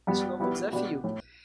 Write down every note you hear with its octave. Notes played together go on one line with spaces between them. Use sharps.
G2 G3 B3
G3 B3 E4 B4
B2 B3 D4 G4
A2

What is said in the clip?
desse novo desafio.